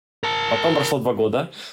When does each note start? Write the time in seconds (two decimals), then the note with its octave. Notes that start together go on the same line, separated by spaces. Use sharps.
0.23 A#4 A5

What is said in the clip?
Потом прошло два года.